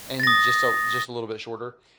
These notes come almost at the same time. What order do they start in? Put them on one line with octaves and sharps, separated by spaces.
A6 A#6 D#6